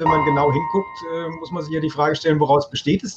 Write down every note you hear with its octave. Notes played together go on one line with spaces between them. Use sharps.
A#5 C6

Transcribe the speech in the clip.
Wenn man genau hinguckt, äh, muss man sich ja die Frage stellen, woraus besteht es